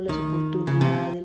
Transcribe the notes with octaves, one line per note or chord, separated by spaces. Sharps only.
D#3
C#3
C3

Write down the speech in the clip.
las oportunidades,